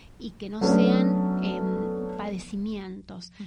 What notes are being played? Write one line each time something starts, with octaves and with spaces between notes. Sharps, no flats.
F#3 A3 B3 C#4 D4